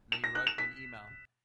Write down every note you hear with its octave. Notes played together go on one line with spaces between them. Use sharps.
E7
A#6
F#6
E7
B6